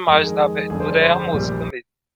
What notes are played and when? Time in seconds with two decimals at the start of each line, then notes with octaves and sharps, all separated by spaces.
0.07 F2 D#3 G#3 A#4
0.24 G#4
0.70 G1 F2 D3 G#4
0.80 C5
0.90 D5
1.01 C5
1.32 A#1 A#2 G3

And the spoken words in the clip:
mais da abertura é a música mesmo.